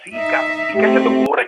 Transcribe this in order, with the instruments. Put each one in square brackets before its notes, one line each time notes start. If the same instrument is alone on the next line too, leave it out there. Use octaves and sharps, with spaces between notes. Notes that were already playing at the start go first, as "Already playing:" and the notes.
[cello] D#4 E5
[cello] A3 C4 [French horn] G4